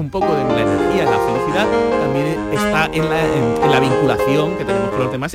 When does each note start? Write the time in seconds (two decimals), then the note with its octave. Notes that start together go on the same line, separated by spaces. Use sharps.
0.21 G#3 D#4 G4
0.43 D3
0.49 D4 F4
0.64 G2
0.78 F4 G#4
0.85 F3
1.06 F4 G4 A#4
1.28 F3
1.35 G#4 C5
1.49 G#2
1.63 A#4 D5
1.71 A#3
1.91 G#2 G#4 C5
2.13 F3
2.34 G#2
2.56 G#3
2.77 D#2
2.99 D#3
3.19 D#2
3.40 A#3
3.62 C4 G4 A#4
3.83 D#3
3.90 G#4 C5
4.05 G2
4.19 G#4 C5
4.26 G3
4.47 G#2
4.68 G3
4.91 G#2